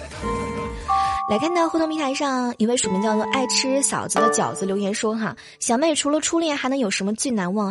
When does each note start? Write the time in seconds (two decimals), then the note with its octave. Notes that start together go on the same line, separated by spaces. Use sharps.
0.21 A1 G#3 A#3 A#4 C6
0.88 G5 C#6 D6
2.84 G#3 A4 B5
4.16 D3 D5